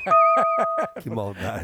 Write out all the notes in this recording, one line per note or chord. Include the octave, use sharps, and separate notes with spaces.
E5 D#6